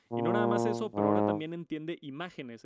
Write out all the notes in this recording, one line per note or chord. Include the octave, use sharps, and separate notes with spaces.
A#2
G#2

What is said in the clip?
Y no nada más eso, pero ahora también entiende imágenes.